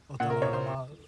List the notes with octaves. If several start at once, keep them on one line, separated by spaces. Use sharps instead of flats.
A#2 F#5
A#4
A#2 C#5
C5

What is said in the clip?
Otalora má